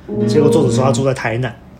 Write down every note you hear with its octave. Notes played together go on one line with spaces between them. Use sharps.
A#2 G#3 G#4
A#4
A#2 F#3